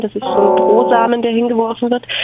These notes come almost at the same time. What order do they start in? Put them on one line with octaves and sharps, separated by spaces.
C4 F#3 A3 G3